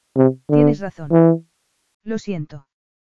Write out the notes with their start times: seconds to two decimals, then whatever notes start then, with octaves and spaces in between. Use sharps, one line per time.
0.17 C3
0.50 D3
1.12 E3